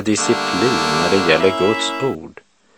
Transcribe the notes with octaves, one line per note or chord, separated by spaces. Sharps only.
D3 G3 A3 A#3 D4
A#3 C#4 E4 E5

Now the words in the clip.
disciplin när det gäller Guds ord,